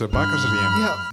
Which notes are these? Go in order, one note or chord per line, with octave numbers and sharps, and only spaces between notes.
G2 B5 F6